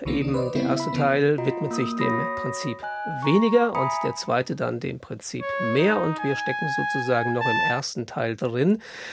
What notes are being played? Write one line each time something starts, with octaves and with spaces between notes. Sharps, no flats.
C2 D3 E3 A#3 C4
D#3 D4
B4 C5 D5 D#5
C#3 G3 B3 C4 E4
E5 B5
C#3 E3 B3
F4 F#4 D#5 A#5
A#3 D#6
F#4 C#5 B5 D#6 A#6
D#5 G#5 F#6
A#5 C#6
E5 G#5 A#5 B5 D#6 C#7
C#5
D#4
G#5
G#5
A5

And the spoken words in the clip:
Eben der erste Teil widmet sich dem Prinzip weniger und der zweite dann dem Prinzip mehr und wir stecken sozusagen noch im ersten Teil drin.